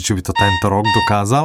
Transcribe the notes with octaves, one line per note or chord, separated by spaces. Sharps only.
A#5
A#5